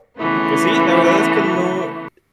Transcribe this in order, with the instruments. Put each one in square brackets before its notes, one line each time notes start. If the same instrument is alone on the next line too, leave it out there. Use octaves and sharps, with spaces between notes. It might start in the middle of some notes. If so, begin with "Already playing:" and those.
[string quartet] C#3 E3 A3 B3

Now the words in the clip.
y pues sí, la verdad es que no,